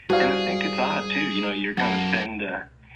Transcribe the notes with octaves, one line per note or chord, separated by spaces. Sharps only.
G2 E4 F#4 G#4 C5 D5 F5
B1 F#2 A#3 F#5 A5 B5